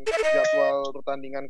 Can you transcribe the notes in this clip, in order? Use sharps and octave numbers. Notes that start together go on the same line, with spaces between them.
A4
E5
A4
D#5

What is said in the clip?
jadwal pertandingan